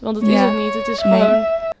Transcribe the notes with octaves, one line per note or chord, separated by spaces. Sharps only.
C#5
E5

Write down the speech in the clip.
Want dat is het niet. Het is gewoon...